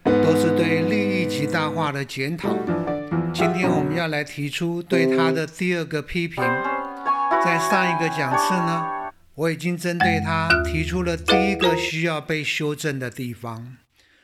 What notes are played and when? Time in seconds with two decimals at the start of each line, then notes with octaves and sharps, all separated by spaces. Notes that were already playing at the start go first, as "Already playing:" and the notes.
0.06 G#2 B3
2.44 G3 A3 D#4 F#4
2.67 E3 F3 D4
2.87 D3 D5
3.11 E2 E3 F3
3.38 F4 G4 G#4 E5 F#5
3.62 B1 F#2 B2 D3 C#4
4.91 C3
6.37 G3 B3 C4 C5
6.64 C#4
7.06 C#5 G#5 C#6
7.31 E4 F#4 B4
7.70 G5 G#5
8.31 D4 G4 C#5
10.00 F#2 G#3 F#5
10.50 D#2 F4 E5 F6 F#6
11.28 E4 G#4 B4 D#5 F5 F#5
11.61 F4 A#4 C5 A#5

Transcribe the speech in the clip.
都是对利益极大化的检讨。今天我们要来提出对他的第二个批评。在上一个讲次呢，我已经针对他提出了第一个需要被修正的地方，